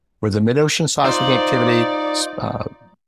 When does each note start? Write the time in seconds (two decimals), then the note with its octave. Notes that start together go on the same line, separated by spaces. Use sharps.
1.04 D#4 F4 C5 D5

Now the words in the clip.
where the mid-ocean seismic activity uh,